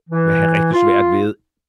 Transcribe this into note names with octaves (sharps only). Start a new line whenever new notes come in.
E3
F4